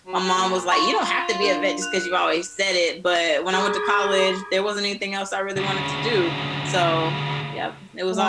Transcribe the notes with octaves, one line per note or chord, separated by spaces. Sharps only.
F#3
G4
A#2 F#5
F4 C#6
D4 A#4 C6
F#6 F7
G#4 A#5 B5 D6 D#6 G#6
D2 C#3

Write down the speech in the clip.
My mom was like, you don't have to be a vet just because you've always said it. But when I went to college, there wasn't anything else I really wanted to do. So yep, it was wow.